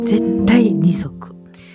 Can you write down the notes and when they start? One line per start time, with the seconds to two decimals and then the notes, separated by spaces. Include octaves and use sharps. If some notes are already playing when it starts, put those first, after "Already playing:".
Already playing: A#3
0.08 E4
0.26 G3
0.44 E4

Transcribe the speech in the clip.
絶対2足。